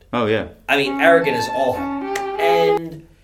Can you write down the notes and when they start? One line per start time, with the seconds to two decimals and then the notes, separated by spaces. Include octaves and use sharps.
0.86 C#4
1.24 A5
1.75 C#4
2.05 G4
2.39 G#4